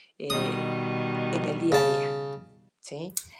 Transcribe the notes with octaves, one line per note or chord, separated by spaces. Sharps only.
B2 D#3 G3 D#6
C#3 A5